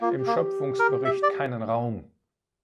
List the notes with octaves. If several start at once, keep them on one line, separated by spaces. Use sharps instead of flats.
A#3 F4
G4
A#3
G4
A#4
E5
D5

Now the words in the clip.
im Schöpfungsbericht keinen Raum.